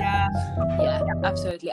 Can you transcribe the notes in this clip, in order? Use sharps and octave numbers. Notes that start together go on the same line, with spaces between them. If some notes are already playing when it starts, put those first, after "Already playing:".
Already playing: F1 E3 G5 G#5
F#1 G5
F5
E2 E5
D#5
E2 D5
C#5